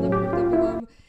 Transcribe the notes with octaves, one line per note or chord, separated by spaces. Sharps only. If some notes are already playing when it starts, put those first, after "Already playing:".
Already playing: A2 F#3 A3 C#4
G4
F4
E4